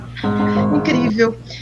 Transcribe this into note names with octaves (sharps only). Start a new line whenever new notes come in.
G#2
G#2
G#1
G#2
E3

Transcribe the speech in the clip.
Incrível.